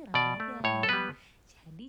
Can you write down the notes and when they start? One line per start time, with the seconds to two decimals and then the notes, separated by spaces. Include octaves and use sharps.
0.14 B2 D5
0.40 A3
0.64 A2 C#5
0.83 A4
0.89 G3 B3 B4